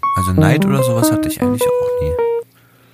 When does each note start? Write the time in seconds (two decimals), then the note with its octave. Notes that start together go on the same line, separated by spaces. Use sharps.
0.03 C#6
0.38 D#3
0.60 G3
0.79 C5
1.02 D#4
1.42 B3
1.61 B4
2.19 A#4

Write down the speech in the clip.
Also Neid oder sowas hatte ich eigentlich auch nie.